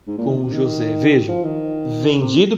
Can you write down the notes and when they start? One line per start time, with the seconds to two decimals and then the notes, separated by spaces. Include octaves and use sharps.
0.07 G#2
0.18 A#2
0.28 D#3
0.38 C3
0.53 D#3
1.29 F3
1.44 D#3
2.20 C3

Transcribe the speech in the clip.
com José. Vejam, vendido